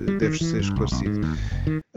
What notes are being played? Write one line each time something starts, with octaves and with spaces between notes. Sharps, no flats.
G3
D#3
E3
G2
C2
B1
G#2
D#2
G#1
F1
D#3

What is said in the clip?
deve ser esclarecido.